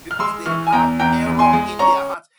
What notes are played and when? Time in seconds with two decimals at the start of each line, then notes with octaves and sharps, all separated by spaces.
0.11 F6
0.19 G#3 C6 E6
0.46 E3 C#6 F6
0.67 G#5
0.72 E2 G5 A#5
0.99 E2 G5 A#5
1.26 E2
1.39 G#5 C6
1.53 G#3
1.79 C#4 A#5 C#6